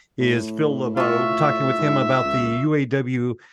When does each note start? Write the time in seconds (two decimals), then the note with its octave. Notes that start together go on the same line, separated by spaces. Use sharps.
0.20 A2
0.97 F4 E5 C#6
1.78 G#2
2.24 C#2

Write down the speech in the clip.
is Phil LeBeau, talking with him about the UAW